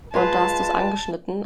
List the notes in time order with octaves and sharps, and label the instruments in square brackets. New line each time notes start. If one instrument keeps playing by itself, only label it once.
[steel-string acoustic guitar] G#3 F4 B4 [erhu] A5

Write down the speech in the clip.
und da hast du es angeschnitten.